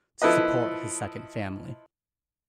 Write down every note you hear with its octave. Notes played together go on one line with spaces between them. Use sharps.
F3 E4 A4 B4 D#5